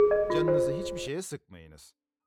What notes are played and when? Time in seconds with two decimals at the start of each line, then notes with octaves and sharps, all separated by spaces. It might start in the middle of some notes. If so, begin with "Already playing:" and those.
Already playing: G#4
0.11 D#5
0.30 F4
0.48 C5